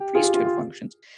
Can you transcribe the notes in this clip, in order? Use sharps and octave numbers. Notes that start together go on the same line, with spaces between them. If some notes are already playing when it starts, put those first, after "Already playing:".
Already playing: G4
F4 G#4
G4
F4
F4